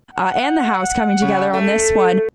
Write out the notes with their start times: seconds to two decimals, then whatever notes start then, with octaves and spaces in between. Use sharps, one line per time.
0.14 F#5
1.22 C#3
1.53 A3